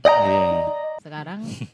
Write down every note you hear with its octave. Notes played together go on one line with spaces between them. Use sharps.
D5 D#5 G5 A#5